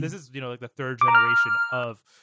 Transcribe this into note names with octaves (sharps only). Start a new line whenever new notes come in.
D6
A#5
F6